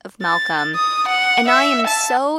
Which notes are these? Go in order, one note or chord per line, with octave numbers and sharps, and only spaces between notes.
A6
D#6
F#5
E5
A5